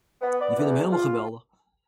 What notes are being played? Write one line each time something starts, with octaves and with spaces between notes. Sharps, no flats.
B3
D5
E2
F4